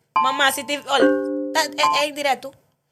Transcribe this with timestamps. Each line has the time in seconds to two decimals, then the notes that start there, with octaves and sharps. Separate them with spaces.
0.16 A5 C6
1.00 D4 G4 C5
1.83 A5 C6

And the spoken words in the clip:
Mamá, se tiver. Olha, tá, é, é indireto.